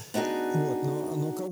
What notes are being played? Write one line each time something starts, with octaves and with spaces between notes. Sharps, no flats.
B3 D4 D#4 F#4 G#4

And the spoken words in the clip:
Вот, но, но как